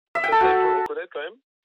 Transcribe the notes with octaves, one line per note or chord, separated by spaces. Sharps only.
E5
G5
A4
F#4